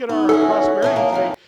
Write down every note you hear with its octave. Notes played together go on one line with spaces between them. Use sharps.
B3 D#4
E3 C#4 F#4 A4
C#5
E3 A3 B3
A#3
F2 D#3 E3